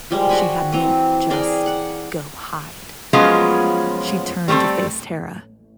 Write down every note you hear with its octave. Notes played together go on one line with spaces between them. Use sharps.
F3 G3 G#3
F#4 G5 G#5 B5
E3 C4 A#5
G#4 A#4 D5 G5
F#5
F3 F#3 G#3 B3 C#4 F4
G3 A3 A#3 C4 A4